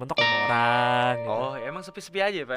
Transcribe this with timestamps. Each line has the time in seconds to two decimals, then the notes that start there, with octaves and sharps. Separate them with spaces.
0.18 D5 A#5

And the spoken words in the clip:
mentok lima orang. Gitu. Oh, emang sepi-sepi aja pak?